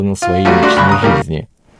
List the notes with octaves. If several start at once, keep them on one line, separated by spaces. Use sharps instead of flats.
F4
F#3 G3 A3 F4
A3 D4 F#4 C6 F#6
D2 C#3 B5 C#6 F#6
A#5 D#6
C#3 G3 A#3